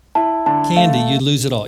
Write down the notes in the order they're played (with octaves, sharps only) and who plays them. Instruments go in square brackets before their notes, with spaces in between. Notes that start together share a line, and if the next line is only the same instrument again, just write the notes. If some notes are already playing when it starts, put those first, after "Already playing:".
[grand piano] E4 [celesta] A5
[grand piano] D3 [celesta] A5
[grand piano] A3 [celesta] F5